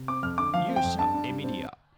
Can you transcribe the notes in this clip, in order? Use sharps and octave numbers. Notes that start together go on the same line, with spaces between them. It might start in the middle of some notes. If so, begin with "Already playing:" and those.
Already playing: C3
C4 D6
F2 F6
D3 D6
F3 F5
C4
G5
F2
G2 A5
G2
G3
C4